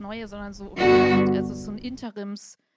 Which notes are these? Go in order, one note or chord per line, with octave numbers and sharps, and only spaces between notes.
G2 D3 G3 B3 F#4